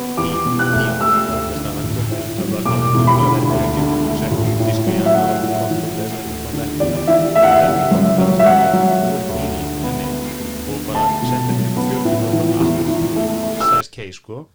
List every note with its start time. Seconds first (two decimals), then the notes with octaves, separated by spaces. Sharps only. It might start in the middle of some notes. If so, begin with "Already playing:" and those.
Already playing: B3
0.17 E2 D6
0.45 B2
0.59 F#6
0.73 A3
1.00 A3 E6
1.28 D2
1.55 D3
1.83 A1
2.11 A2
2.38 F#3
2.66 E1 D6
2.94 E2
3.07 B5
3.22 D3
3.49 D2
3.77 D3
4.04 A3
4.31 A1
4.60 A2
4.87 F#3
5.06 E5
5.14 A3 F#5
5.43 A2
5.70 E3
5.98 A3
6.24 D2
6.52 D3
6.80 E2 D5
7.07 E3 E5
7.36 A3 E5
7.43 F#5
7.51 E5
7.63 F#1
7.91 F#2
8.18 F#3
8.39 E5
8.46 F#2 F#5
8.73 F#3
9.02 A3
9.29 D2
9.56 D3
9.84 B3
10.12 B3
10.40 D2
10.67 D3
10.94 A3 A5
11.22 B2
11.49 F#3
11.77 B3
12.05 A2
12.33 E3
12.60 E2
12.88 E3
13.16 A3
13.43 A3
13.60 E6